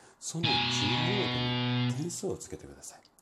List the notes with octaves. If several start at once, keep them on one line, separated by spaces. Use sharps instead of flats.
B2 G#5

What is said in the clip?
その重要度に点数をつけてください。